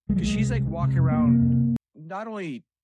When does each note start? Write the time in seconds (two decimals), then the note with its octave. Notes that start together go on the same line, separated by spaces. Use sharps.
0.09 C2 G#3
0.16 F#3
0.24 C2 G#3
0.38 C3
0.52 C2
0.68 C3
0.83 C3
0.97 F2
1.11 C3 A#3
1.26 C3
1.41 F2